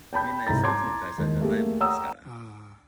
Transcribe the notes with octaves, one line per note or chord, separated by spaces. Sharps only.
G5 A5 B5 G6
C2 G#2 A#5 A6
A5 A#5 C6 D6 G#6
D#2 G#3
A3 A#3 G4 G#4
C#5 F#5 G5 A#5 D#6 E6